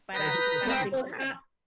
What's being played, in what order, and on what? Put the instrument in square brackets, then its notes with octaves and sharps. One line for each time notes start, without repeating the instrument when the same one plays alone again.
[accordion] B4 A#5 G6 [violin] D#6 B6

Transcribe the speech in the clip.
Para, Una, cosa,